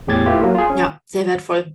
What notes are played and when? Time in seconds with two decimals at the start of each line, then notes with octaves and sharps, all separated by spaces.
0.07 E2 A2 G4 G#4 G#6 A6
0.26 A3 E4 F4 G4 B4
0.40 F#3 A#3
0.55 F4 G#4
0.70 C#4